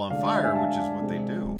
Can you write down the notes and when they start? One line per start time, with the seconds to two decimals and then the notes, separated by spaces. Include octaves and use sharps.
0.10 D2 D3 G#3 D4 D5 F5
0.22 D5
0.33 E5
0.44 E5 G#5
0.55 F5 A5
0.79 D5
1.01 C3 G#3 C4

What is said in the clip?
on fire, which is what they do.